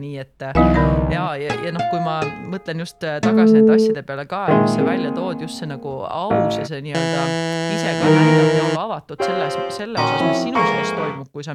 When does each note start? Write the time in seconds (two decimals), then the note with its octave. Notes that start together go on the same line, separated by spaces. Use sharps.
0.55 C2 E3 F#3 B3 D#4 F5 G#5
0.74 D3 D5 D#5
1.50 G#4
1.79 F4
2.22 G#4
3.23 A3
4.48 A#2 D#3 G#3 E5
4.79 A#3 C4 G#4
6.30 A1 F5
6.95 E3
8.00 D#3 A#4
9.20 F3 C4 G4 C5 C#5 F5
9.97 A#2 D#3 C#4 F#4 A#5 C6 D6
10.20 F3 C4 E4 E5
10.55 F2 G#2 E3 A#3 A#5 C#6
10.97 G2 B2 A#3